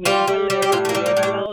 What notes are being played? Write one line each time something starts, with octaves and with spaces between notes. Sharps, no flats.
G3 F4
G3
G3
G4
A2 F4
A3
A#3
G3
A#3
A2
D4